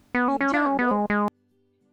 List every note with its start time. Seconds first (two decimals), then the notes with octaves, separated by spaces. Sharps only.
0.15 B3
0.28 C#4
0.41 C#4
0.54 D4
0.66 C#4
0.79 B3
0.91 G#3
1.10 G#3